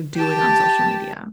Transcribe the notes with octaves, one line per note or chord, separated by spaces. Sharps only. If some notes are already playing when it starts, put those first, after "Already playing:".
G4 A5